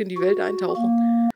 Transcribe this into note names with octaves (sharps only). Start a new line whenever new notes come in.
F#4
A#3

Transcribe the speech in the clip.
in die Welt eintauchen.